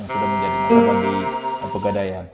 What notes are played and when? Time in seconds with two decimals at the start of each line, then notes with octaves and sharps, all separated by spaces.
0.09 C3 A#5
0.70 A#3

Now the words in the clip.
yang sudah menjadi nasabah di Pegadaian.